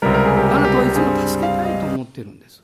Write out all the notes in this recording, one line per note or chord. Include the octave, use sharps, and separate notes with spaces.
C#2 C3 G3 A#4
A#4
G#4
G4
G4
G4
G4
G2 G3 C4 G#4
F5
D#5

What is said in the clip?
あなたをいつも助けたいと思ってるんです。